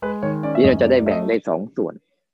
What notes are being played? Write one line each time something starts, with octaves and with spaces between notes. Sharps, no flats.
G#3 B4
D#3 C#5
C#4 D5
E5
F#2 D#5
D5
F#3
D5
A3 D#5 E5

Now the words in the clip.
ที่เราจะได้แบ่งได้สองส่วน